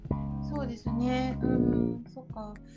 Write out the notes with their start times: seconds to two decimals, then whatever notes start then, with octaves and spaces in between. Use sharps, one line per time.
0.10 C#2
0.86 C#2
1.42 A#1